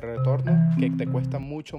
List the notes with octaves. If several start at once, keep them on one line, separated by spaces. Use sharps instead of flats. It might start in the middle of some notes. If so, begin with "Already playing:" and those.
C3
E3
C4
C3